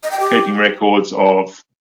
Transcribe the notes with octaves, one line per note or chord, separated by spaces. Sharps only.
D#5
G5
G4